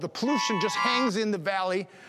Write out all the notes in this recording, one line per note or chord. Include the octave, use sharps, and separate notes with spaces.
A5 B5 C#6
G#5 B5 C6 D6 F6